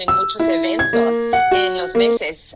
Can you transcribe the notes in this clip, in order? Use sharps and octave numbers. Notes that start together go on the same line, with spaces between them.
E6
E4
G#6
A#3
F#5
F#4
A#3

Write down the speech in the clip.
en muchos eventos en los meses